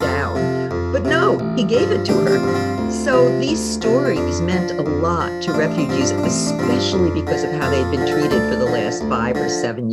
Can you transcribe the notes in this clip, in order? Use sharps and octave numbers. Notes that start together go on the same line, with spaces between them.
F2 F4 A4
C3 F3
F2
C3 F3
A1
G2 F3
A1 D4 G4
G4
C4 F4
G2 F3
C4 F4
D2
C3 F3
D2
C3 F3
C4
F2 D4
F3
F2
F3
F4
A1 D4
C4
G2 F3
D4
D4
A1 C4
D4
G2 F3 C4
D4
F2
D3 F3
F2 F4 A4
D3 F3
A4
C5
D2 A4 D5
D3 F3
D2
D3 F3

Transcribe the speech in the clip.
down. But no, he gave it to her. So these stories meant a lot to refugees, especially because of how they had been treated for the last five or seven